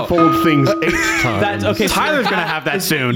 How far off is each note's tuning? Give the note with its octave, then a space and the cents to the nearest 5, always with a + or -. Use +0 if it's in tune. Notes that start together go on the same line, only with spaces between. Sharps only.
E4 +0 D#6 +0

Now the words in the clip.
can fold things uh, eight times. That's okay. so Tyler's your gonna hat have that is- soon.